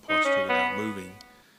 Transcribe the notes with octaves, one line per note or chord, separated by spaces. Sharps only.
D#4
C#4
B3